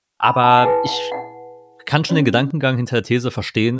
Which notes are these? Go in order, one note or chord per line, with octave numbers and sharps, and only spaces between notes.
B5
A5
F#5
E4 G#4 B4 G#5
F#5
F#5
C#4 F#4 C#5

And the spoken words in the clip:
Aber ich kann schon den Gedankengang hinter der These verstehen.